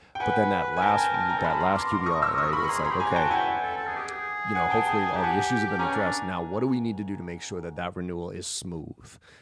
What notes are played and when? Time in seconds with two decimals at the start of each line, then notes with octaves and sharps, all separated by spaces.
0.15 G5
0.20 B4 F#5 G#5
0.71 B4
0.77 G#5
0.82 A#4 G5 A5
0.98 G#5 A#5
1.14 G5 A5
1.30 G#5 A#5
1.39 A4
1.44 A#4 A5 B5
1.60 A#5 C6
1.75 C6 D6
1.91 C6 D6
2.06 C#6 D#6
2.22 D6 E6
2.38 C#6 D#6
2.53 B5 C#6
2.64 C#6
2.68 G#4 A#5 C6
2.79 B5
2.84 A#5 C6
2.90 G4
3.00 G#5 A#5
3.10 F#4
3.16 G5 A5
3.31 E4 F#5 G#5
3.62 A4
3.77 A4
3.87 G#4
3.97 G4
4.06 G#4
4.55 F#5 G#5
4.70 G5 A5
4.86 G5 A5
5.02 G#5
5.13 G4 A5
5.24 F#5 G#5
5.79 C#4 G#5 A#5
5.95 D4